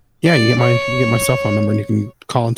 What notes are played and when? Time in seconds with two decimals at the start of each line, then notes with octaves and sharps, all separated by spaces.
0.25 D5
0.59 C#5